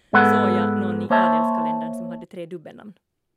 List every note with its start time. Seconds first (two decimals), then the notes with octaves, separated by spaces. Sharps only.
0.13 G#2 G#3 B3 A4 B4 F#5
1.10 A#3 C5 C#5 E5 A5